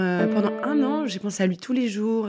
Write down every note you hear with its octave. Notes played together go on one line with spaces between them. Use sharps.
A3 D5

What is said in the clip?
Euh, pendant un an, j'ai pensé à lui tous les jours.